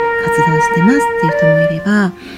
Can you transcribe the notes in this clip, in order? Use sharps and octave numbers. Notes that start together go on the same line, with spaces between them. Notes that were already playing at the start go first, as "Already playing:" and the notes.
Already playing: A#4
D5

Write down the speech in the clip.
活動してますっていう人もいれば